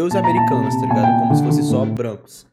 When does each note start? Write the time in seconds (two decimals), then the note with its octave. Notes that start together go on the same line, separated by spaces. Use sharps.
0.11 A#2 A5
0.24 A#5
0.31 A#2
0.37 A5
0.50 C3
0.70 C3
0.90 A#2 G#5
1.03 G5
1.10 A#2
1.30 D3
1.50 D3
1.70 A2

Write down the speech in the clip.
os americanos, tá ligado? Como se fossem só brancos.